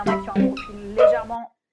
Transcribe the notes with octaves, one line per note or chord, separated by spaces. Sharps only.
G3 E5 B5
G3 C4
D#6
B4 D5 D#5